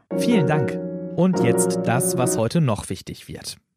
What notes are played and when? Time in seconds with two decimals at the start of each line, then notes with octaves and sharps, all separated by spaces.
0.11 F2 D#3 F#3 C#4 A#4 C#5
0.31 F#4 A#4
0.51 F#4 A#4
1.33 A#1 A#2 F#3 C#4 F#4 A#4
1.54 F#4 A#4
1.95 F#4
2.08 F4
2.21 D#4 F#4